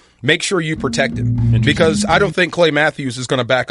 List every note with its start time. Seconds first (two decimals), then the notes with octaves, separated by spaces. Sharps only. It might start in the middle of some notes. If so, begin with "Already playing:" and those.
0.76 D#3 A#3
1.09 E1 A#1
1.35 A#1 A#2
1.57 A2 C3
1.76 F#1 G#3
2.09 D#3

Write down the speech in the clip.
Make sure you protect him because I don't think Clay Matthews is going to back